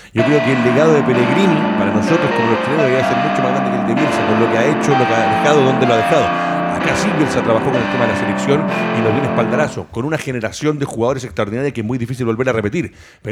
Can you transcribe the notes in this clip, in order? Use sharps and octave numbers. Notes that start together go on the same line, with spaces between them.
E3 A#3 D4 E5
A2 G3 D4 F4
A2 G3 D4 F4 C5
A#4
C5
E5
D3 G3 C4 F5
C3 E3 A3 D4 F4
F3 A3 E4 G5
D3 F3 C4 F5
C3 E3 G3 C4
C3 G3 D4 D5
C3 F3 A3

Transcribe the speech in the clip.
Yo creo que el legado de Pellegrini, para nosotros como los chilenos, debería ser mucho más grande que el de Bielsa, con lo que ha hecho, lo que ha dejado, dónde lo ha dejado. Acá sí Bielsa trabajó con el tema de la selección y nos dio un espaldarazo, con una generación de jugadores extraordinarios que es muy difícil volver a repetir.